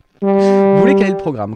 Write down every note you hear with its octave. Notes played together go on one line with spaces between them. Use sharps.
G3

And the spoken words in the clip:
Vous voulez quel est le programme?